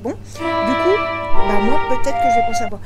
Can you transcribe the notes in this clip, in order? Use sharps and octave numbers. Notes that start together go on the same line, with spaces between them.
E4 D5
G4 A#4
F5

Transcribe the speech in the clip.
bon. Du coup, bah moi peut-être que je vais penser